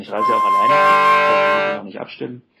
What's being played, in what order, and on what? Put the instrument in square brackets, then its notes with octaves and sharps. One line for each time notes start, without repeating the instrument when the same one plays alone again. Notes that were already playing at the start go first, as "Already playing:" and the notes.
[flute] C6
[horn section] D3 G3